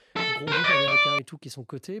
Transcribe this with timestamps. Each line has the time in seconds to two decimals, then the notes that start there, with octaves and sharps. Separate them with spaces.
0.16 A4
0.48 A#4
0.52 B4
0.64 D5
0.70 C#5
0.88 D5